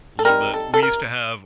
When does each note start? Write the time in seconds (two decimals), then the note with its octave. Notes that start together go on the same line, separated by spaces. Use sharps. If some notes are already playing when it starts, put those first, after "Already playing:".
0.19 A4
0.25 G3 C4 D#4 A#4
0.54 A4
0.74 A4
0.83 A#4